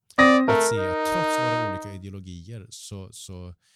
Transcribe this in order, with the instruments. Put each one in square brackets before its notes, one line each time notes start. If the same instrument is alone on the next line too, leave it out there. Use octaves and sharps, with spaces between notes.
[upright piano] C4 D#6 A#6 [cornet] D5
[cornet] A3 [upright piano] A#4
[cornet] D#4